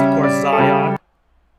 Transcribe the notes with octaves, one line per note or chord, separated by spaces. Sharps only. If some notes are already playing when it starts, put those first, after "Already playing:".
Already playing: C#3 G3 C#4 E5
D5
A4
C#3 G3 C#4 G4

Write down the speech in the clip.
of course, Zion.